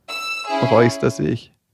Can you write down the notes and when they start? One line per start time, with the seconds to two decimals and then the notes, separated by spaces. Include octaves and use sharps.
0.09 E6
0.48 C#4 E4 G#4